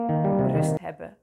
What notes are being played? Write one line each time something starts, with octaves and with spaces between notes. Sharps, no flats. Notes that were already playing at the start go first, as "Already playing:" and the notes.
Already playing: A#3
D#3
G3
C3
D#3